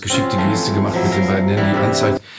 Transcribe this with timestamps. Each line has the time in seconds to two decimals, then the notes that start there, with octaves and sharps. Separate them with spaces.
0.10 C4 C#4 F4
0.38 E3 F3 A3
0.93 F3 F#3 E4
1.12 A#4 F5
1.57 E3 G3 E4 D5
1.74 G2 C3 E5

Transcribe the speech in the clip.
geschickte Geste gemacht mit den beiden Händen, die anzeigt,